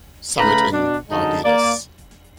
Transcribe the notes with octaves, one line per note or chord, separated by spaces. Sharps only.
C#3 A3 B4 A#5 B5
B2 D4
F#2 D3 G#3 D#4 A5
A#3 D5